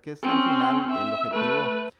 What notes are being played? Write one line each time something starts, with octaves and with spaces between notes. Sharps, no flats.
C4 C#4
E5
A3 B4